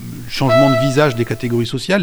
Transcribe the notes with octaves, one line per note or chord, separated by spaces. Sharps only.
E5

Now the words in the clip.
changements de visage des catégories sociales.